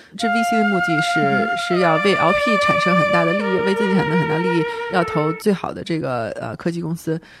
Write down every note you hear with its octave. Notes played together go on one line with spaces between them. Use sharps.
F5
D5
A#4
A4